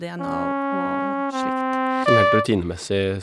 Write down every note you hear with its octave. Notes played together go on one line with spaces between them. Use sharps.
C#4
C4
D5